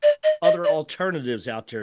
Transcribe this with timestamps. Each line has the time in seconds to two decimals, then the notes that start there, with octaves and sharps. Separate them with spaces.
0.03 D5
0.23 D#5
0.44 D#5
0.64 D5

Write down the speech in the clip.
other alternatives out there.